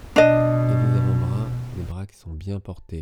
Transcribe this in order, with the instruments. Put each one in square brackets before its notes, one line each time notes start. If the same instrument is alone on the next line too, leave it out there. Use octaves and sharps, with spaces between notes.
[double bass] B2 [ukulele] D4 D#5